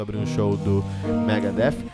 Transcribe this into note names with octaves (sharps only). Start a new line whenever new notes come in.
B2 D#3
G2
A#3 D#4
B1 A#3